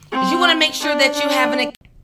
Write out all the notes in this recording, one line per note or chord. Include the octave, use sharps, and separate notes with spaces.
C4
D4
D4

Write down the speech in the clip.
is you want to make sure that you have an